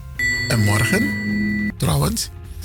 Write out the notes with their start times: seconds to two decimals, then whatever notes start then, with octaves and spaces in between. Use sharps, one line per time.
0.19 B2 B6
0.54 A#3 E4
0.90 G#2
1.26 E3 G#3 B3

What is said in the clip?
en morgen, trouwens,